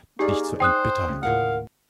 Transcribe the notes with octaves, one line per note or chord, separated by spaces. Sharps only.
A#3 D#4 G4 G#4 D5
C5 G5 D#6 F#6
D2 C#3
D#2 A2 F4 A#4 F5 F#5